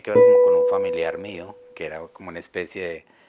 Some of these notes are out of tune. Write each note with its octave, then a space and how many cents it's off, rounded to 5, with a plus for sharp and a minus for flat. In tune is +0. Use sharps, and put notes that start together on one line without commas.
B4 +0